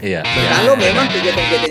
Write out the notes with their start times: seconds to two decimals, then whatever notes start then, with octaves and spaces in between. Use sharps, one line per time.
0.25 A#2
0.81 A2
0.95 G2
1.09 F#2
1.23 G2
1.37 A#2